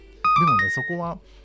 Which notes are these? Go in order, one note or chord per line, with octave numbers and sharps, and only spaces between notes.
D#6
D6
D#6
A#6